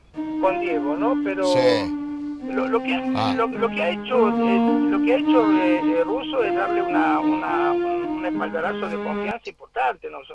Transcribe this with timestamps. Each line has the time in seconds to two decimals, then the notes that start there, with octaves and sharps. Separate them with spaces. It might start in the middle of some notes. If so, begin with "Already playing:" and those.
0.15 D#4
0.43 F4
0.72 D4
0.99 D4
1.28 D4
2.41 C4
3.54 G#3
4.11 A#3
4.39 A#3
4.68 D4
5.24 D#4
5.81 D#4
6.38 F4
6.93 D#4
7.22 D#4
7.50 F4
8.07 D#4
8.35 G#3
8.63 G#3